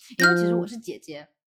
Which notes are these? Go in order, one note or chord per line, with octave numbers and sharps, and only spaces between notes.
F3 F6 G6 A#6